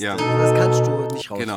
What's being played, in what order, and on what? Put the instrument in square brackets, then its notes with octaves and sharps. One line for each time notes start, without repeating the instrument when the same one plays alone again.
[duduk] B2 [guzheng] D#4 [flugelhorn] A4